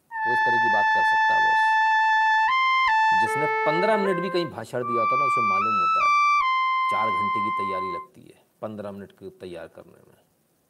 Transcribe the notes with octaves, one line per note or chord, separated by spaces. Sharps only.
A5
C6
A5
A4
C5
D6
E6
D6
C6